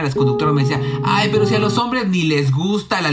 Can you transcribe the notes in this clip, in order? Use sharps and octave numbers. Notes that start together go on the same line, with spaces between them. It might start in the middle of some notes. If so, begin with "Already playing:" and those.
A#3 G#4
D3
C3
G3
A#2 G4